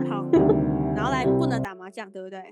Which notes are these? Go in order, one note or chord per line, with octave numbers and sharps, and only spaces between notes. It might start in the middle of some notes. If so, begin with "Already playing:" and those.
Already playing: D3 F3 C4
D2 C3 D#3 G3 D4
C2 C3 G3 C4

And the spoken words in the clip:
好，然后来不能打麻将，对不对？